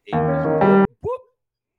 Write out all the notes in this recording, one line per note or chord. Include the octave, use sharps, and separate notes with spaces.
D#2
C#4
D#3
G3